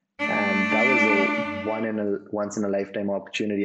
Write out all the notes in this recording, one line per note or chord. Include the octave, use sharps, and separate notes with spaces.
A3 D4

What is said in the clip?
And that was a one in a once in a lifetime opportunity.